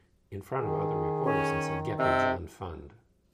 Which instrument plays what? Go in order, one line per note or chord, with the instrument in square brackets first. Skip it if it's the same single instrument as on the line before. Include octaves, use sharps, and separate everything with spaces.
[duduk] D#3 [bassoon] G#4
[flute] C#4
[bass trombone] C3 [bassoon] D#4 [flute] E6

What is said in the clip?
in front of other reporters and said, "Get me John Fund,"